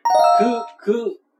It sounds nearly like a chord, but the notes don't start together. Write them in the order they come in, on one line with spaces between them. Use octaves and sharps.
A#5 F#5 D#5 F5 E6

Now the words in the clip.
그, 그